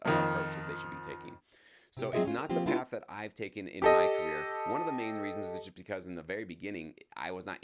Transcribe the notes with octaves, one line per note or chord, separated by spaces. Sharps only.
F2 D#3 F3
C3 G4
F#3 C4 F4 G#4 D#5 E5
C#4 F4
A#4
F3 A#3 C4 F4 G4
B3 D4 E4 F4 G4
G4 A4 D#5